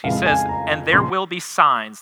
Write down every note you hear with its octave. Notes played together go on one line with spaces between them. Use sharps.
F2 C#3 E3 G#3 F5
G#5
A#5
C#3 F3 A#3 C#4 C6